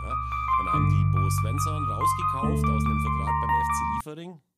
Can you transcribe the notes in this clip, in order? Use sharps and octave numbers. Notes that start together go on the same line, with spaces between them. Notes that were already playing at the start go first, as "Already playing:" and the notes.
Already playing: C2 A#2 D6
D#6
D6
C6
D6
D#6
A1 G2 D3 D6
D6
D6
D#6
C6
D#6
D2 D3 A3
D6
D6
C6
A#5
A#5
D6